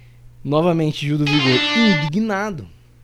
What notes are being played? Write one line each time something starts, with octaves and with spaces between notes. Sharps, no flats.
G#4
A4
F4
D#4
D4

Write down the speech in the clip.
novamente Gil do Vigor indignado,